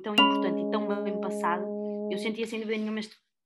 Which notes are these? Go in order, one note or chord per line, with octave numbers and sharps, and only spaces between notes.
G#3 C#4 B5 F7